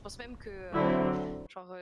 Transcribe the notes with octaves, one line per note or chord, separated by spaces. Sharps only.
D3 F#3 C4 E4